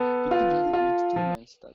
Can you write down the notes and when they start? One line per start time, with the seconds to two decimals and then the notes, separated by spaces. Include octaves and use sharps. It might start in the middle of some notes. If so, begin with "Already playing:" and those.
Already playing: B3 A4
0.31 F4
0.73 F4
1.16 F3